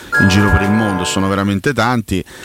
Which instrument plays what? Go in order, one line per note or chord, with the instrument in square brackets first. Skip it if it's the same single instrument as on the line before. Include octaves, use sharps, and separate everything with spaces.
[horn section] B2 D3 [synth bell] F6 G#6